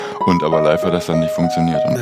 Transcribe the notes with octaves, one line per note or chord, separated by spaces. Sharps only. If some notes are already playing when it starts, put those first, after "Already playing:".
Already playing: G#4
B5
D#5
G#4
D#5
F#5
D#5